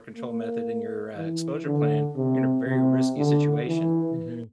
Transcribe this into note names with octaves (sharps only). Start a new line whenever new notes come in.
A#3
E3
D3
C3
C3
D3
E3